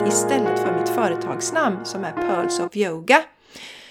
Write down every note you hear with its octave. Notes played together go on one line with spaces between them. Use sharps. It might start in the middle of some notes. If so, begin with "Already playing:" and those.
Already playing: A#2 G#3 G#4
A#4
G#4
F#4
F4
F4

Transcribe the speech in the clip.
istället för mitt företagsnamn som är Pearls of Yoga.